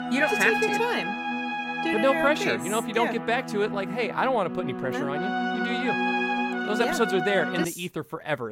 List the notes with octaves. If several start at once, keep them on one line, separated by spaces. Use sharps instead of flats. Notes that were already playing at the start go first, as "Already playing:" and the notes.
Already playing: E3 B3 F#5
G#5
G#5
E3 B3
F#3 B3
F#5
G#5
F#5
F#3 B3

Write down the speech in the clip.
You don't just have take to. your time. Do But no pressure. pace. You know, if you don't Yeah. get back to it, like, hey, I don't want to put any pressure on you. You do you. Those Yeah. episodes are there in Just- the ether forever.